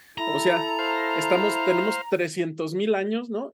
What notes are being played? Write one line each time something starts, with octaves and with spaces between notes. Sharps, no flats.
E4 A4 A#5
C5 F5